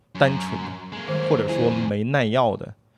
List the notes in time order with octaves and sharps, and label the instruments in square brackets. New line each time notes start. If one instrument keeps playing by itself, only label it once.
[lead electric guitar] F#2
G#3 A#3
[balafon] D#3 G3 [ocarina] C5
[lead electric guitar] F2 G#4 [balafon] E4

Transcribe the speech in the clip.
单纯的，或者说没耐药的。